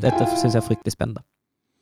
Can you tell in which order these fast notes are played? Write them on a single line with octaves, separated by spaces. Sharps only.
G5 G#5 E4 F4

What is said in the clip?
dette syns jeg er fryktelig spennende.